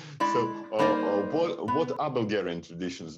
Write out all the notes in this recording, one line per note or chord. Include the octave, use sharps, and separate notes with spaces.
G#3 E4 D5
G3 A#3 D#4 C5 D5 D#5
B3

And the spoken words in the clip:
So, uh, uh, what what are Bulgarian traditions?